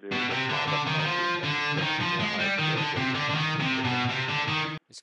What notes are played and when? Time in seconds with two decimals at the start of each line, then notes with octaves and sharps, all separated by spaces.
0.12 B2
0.31 C3
0.49 D3
0.68 D3
0.87 D#3
1.00 D#3
1.07 F3
1.44 D3
1.78 F3
1.82 D#3
2.01 F3
2.20 G#3
2.40 G3
2.59 D#3
2.78 D3
2.97 C3
3.15 D3
3.29 D3
3.35 D#3
3.60 C3
3.85 B2
4.10 C3
4.29 D3
4.48 D#3